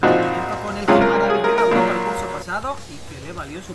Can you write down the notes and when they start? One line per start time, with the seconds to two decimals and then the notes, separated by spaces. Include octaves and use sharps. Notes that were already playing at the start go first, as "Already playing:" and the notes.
0.03 A#1 A#2 F3 C4 D#4 F#4
0.88 C#2 C3 F#3 C#4 F4 G#4
1.01 A#4
1.15 A#4
1.30 G#4
1.44 A#4
1.58 A#4
1.72 A#1 A#2 F#3